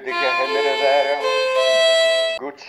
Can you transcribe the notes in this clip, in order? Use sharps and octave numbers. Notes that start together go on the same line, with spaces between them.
F4
A4
C5
E5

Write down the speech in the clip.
det ikke heller være Guds